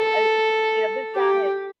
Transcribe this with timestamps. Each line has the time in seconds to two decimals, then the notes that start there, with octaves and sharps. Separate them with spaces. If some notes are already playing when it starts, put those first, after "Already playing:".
Already playing: A4
1.15 G4